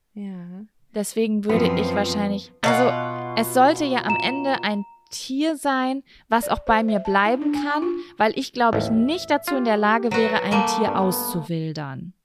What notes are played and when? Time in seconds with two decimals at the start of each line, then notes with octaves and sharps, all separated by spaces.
1.49 F#2 F3 B3 C4
2.64 B2 F4 D#5 F#5
4.09 A#5 E7
6.43 D5
6.67 C5
6.88 E5
7.05 A5
7.26 E4
7.42 D4
7.55 G#5
7.70 D6
7.82 F4
8.73 A1 D#2 E5
9.48 F4 G4
10.11 F#3 F#4 B4
10.51 G3 A3 A#3 F5
10.87 G2 B3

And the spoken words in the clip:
Ja. Deswegen würde ich wahrscheinlich, also es sollte ja am Ende ein Tier sein, was auch bei mir bleiben kann, weil ich glaube ich nicht dazu in der Lage wäre, ein Tier auszuwildern.